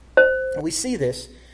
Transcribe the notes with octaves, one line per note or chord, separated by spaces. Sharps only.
C5